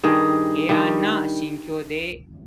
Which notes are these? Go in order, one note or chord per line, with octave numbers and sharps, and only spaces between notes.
G2 D#3 G3 G#4
G2 D#3 G3